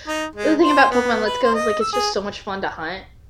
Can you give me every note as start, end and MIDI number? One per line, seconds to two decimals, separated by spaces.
0.08 0.25 63
0.36 0.55 56
0.62 0.90 72
0.91 1.22 59
1.26 1.40 71
1.43 1.51 72
1.54 1.79 75
1.80 1.93 88
1.93 2.09 68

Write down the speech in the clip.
The thing about Pokemon Let's Go is like it's just so much fun to hunt.